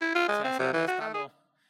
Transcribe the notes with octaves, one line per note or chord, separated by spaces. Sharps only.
E4
F4
G#3
C4
C3
E3
F#4
A3
G#4